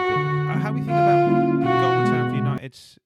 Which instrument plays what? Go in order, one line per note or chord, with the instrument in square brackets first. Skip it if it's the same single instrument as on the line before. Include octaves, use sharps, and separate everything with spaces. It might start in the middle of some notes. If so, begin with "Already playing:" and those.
Already playing: [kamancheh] F#4
[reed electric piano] D3
F3 G#3 C4
[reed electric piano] D3 [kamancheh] F4
[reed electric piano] G3 A#3 C#4 E4
[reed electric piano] B2 [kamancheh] F#4
[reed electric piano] G#3 B3
C3